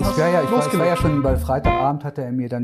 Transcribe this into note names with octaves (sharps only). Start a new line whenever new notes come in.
B3 C4
A#2 B3
D#2 D3
C4 F4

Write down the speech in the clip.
Ich war ja, ich war, ich war ja schon, weil Freitagabend hat er mir dann